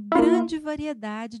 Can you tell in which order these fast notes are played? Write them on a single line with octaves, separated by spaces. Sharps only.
E4 F4 A#3